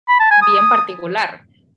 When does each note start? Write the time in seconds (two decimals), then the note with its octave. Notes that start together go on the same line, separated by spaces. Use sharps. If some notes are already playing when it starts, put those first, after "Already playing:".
0.08 B5
0.20 A5
0.31 G#5
0.42 D#6